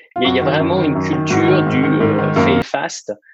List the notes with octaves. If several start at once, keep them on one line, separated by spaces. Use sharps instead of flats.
F4
F#2 F#4
D#3
F#2
D#3
F#2
D#3
G#2 F#4
D#3
G#2
D#3
G#2
D#3
F#2 A#3 A#4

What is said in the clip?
Il y, y, a, vraiment une culture du euh, fail fast